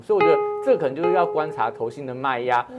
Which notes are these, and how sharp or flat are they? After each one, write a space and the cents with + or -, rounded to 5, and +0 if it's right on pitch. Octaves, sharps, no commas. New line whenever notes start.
G#4 +0
G#4 +15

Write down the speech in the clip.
所以我觉得这可能就是要观察投信的卖压。